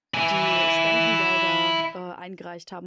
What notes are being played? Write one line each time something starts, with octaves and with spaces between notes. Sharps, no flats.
E4 G#5